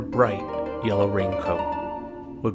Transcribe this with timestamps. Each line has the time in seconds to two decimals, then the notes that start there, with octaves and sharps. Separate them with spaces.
0.12 G4 C5
0.27 D5
0.31 G4
0.40 C5
0.48 A#4 D5
0.66 D4 C5
0.83 A#4
0.92 D5
1.01 A#4
1.19 F4 D5
1.32 D5
1.36 D4
1.45 A5
1.55 D4 A#5
1.72 D4 A5